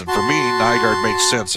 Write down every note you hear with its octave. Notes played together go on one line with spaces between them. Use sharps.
F#4 A5 C6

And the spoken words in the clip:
And for me, Nygard makes sense.